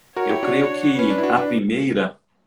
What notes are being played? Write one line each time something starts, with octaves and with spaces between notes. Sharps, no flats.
F#4 A#4 C#5
E4 G4
D4 F#4
C#4 B4
D4
E4
D4 F#4
D4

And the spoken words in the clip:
Eu creio que a primeira